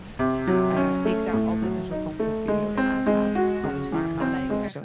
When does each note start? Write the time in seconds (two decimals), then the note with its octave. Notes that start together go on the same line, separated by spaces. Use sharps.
0.19 C3
0.47 F#3
0.76 C#4
1.05 A3
1.33 A2
1.62 F#3
1.91 D#4
2.20 A3
2.48 G#3
2.77 C4
3.07 G#3
3.35 F#4
3.64 C#3
3.92 E3
4.21 C4
4.50 G#3